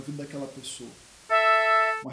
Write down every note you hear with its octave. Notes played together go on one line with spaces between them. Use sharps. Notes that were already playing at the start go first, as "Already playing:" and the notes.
A4 E5